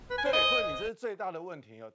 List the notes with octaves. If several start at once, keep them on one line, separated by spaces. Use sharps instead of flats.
B4
G#5
C5
D#5